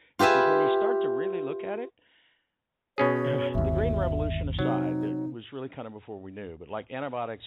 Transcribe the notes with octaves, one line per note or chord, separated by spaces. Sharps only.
F4 G4 B4 E5 G#5
B2 C#4 G#4 C#5
G1 D#2 E5
C3 F#3 D#4